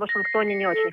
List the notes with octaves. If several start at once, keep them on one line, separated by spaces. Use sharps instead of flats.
A#6
C7
C#7
A4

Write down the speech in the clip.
Вашингтоне не очень